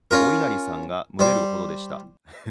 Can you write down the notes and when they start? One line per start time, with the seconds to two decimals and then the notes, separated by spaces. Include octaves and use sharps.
0.11 C#4 F4 A#4
1.19 G3 C5